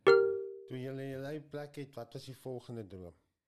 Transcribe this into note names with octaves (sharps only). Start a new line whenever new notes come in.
G4 A#4 F6